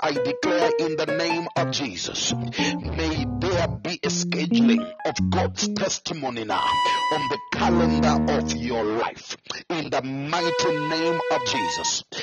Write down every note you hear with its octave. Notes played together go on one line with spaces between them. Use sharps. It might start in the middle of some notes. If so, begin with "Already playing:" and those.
B4
D#4
A#4
C#5
A5
C3
B2 A#3
F3 C#4 D4
D#2
C2 G#2 G3 B3
C#2 G#2 B2 F3
F3
A#3
D#5
G#5
F#2
G#3
B5
D#2
B4
A#5